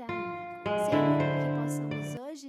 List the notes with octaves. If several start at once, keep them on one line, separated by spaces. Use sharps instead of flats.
F4
G#3
D3 E4
C5
D5